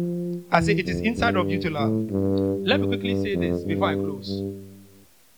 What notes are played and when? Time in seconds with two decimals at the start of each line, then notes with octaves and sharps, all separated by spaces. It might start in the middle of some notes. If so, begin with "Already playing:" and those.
Already playing: F3
0.54 E3
0.85 F2
1.17 G2
1.79 A2
2.10 G2
2.72 G2
3.03 G2
3.34 F2
3.65 G2
4.27 G2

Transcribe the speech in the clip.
I say, it is inside of you to love. Let me quickly say this before I close.